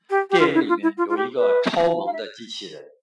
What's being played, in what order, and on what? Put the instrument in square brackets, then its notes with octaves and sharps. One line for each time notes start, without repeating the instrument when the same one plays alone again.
[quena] G4
G4
F4
E4
F4
E4
F4
F4
G4
B4
F5
E5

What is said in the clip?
电影里面有一个超萌的机器人，